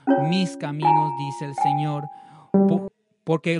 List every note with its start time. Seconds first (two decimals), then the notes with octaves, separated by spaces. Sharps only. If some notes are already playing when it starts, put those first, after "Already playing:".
0.07 C#4 F4 C#5
0.83 F4 G#5 A#5
1.58 G5 G#5
2.54 G3